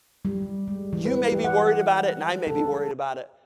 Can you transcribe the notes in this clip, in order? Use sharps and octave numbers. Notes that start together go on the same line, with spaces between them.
G3
G#3
E3
B4
G4
F#5
A4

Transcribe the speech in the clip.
You may be worried about it, and I may be worried about it,